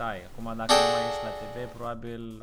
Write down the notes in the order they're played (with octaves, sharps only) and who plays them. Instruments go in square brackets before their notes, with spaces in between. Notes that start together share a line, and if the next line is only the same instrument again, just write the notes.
[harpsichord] D4 F#4 G#4 A4 D5 G5